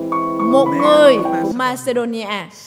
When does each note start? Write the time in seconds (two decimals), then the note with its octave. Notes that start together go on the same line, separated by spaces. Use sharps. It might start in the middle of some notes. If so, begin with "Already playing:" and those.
Already playing: E3 G#3 C4 E4
0.12 C#6
0.39 C#6
0.66 B5
0.79 C#6
0.85 C6
1.06 C#6
1.25 G5